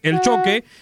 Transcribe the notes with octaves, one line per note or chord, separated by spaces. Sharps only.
F#4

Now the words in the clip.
El choque